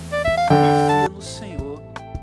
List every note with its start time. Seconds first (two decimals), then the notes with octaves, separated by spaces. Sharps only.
0.12 D5
0.24 E5
0.37 F5
0.50 D3 G5
0.89 A5